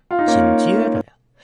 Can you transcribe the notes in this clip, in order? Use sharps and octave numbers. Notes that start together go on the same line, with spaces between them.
F4
D#4
A#3 C#4